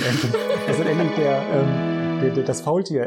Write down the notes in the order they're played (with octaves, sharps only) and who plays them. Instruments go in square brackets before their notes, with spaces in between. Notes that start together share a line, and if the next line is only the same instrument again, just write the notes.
[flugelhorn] G#3 [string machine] B4 D5 C#6
[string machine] E3 D5 [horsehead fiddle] B3 E4